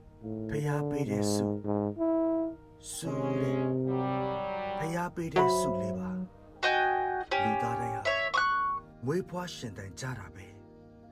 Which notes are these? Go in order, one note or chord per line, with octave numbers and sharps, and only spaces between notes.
A2
D3
G#2
G#2
E4
C3 G#3 C#4
F#3 G3
F#3 C5 E5 B5
F#4 D#5 G5 G#5
C#4 G4
C#5 E5
C#6 D#6 F#6